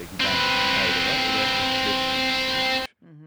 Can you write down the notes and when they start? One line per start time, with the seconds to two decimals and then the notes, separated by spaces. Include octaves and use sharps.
0.20 C4 B4